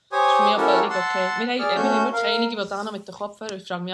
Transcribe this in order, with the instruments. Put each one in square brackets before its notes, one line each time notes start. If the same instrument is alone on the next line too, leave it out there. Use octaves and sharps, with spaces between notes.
[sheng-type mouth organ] G4 C5 C#5 G#5 D#6
C#4 E4 F#4 G4 A4 A#4
F#5 A5 C6 E6
G#4 D5 F6
A3 C#4 F#4 G6
A#4 F5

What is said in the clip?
ist für mich auch völlig okay. Wir haben, wir haben wirklich einige, die da noch mit den Kopfhörern, ich frage mich